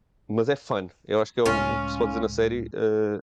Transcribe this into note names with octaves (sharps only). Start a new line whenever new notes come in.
C#2 A2 G#3 C#4 F4